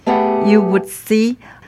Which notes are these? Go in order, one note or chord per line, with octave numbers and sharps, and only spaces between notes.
A3 B3 G4 G#4 F#5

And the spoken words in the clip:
you would see